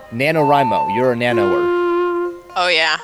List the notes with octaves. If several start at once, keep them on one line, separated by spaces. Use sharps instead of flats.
A5
F4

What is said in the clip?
NaNoWriMo, you're a nanoer. Oh yeah,